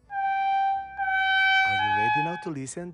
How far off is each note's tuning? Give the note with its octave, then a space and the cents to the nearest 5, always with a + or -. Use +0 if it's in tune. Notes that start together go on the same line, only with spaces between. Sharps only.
G5 -5
G5 -35
G#5 +30